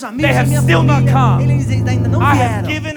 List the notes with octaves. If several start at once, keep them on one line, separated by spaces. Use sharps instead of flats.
F1
A1 F2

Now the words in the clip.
They amigos e have minha still not família. come. Eles ainda não I have vieram. given